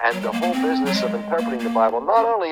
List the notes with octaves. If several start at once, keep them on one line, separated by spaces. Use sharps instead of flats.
F#3
G#3
A#3
A#3
C4
F#3
G#3
A#3
A#3
C#4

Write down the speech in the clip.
and the whole business of interpreting the Bible not only